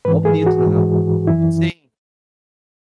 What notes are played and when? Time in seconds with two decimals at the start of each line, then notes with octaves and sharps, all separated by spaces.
0.05 G#2 E3 B4
0.25 G#4
0.46 F#4
0.66 G#2 E3
1.27 F#2 E3 E4